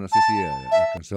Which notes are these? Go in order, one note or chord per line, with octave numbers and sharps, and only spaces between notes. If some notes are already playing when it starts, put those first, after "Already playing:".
A5
E5